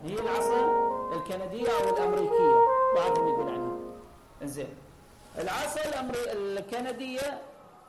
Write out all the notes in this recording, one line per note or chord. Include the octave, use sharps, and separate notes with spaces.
A#2 G#3 C4 A#4
C5
A#4
G#4
A#4
C5
A#2 G#3 C4 A#4
F4